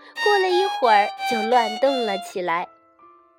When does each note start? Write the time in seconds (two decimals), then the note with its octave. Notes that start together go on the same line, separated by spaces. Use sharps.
0.17 A#5
0.51 G#5
0.85 G5
1.19 G5
1.53 F#5
1.87 F5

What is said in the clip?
过了一会儿就乱动了起来。